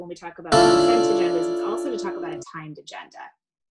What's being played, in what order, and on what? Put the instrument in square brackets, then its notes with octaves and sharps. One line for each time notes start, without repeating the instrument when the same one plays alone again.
[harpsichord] C#4 D4 E4 F4 A4 D5